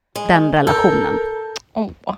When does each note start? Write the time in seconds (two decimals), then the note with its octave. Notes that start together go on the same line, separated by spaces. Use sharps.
0.16 G#3
0.67 A4 A#4 A#5 G6